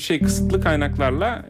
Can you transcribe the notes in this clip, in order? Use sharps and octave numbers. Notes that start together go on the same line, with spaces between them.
D#1 G3